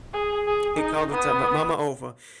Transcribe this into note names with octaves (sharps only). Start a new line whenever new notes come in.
G#4
G#4
D#4
B3 D#6